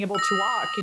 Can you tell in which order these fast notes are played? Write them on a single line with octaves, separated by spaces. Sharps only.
E6 A#6 D#6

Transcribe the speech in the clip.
able to walk, you